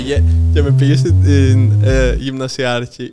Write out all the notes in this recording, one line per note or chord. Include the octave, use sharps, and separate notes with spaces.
E2
C3
F#2
G#2
G#1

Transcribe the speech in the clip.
πήγε, και με πήγε στην ε, γυμνασιάρχη.